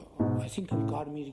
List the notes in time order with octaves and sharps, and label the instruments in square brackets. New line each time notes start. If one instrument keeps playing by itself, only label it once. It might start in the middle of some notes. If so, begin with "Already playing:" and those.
[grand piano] G#2 B2
A2 C#3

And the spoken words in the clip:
այսինքն կարմիր